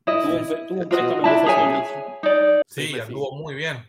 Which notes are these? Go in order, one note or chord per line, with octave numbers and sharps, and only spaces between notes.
E4 D#5
F4 F#4 D#5
D4 E4 A5
G#4 C#5 E5 G#5
D#4 D5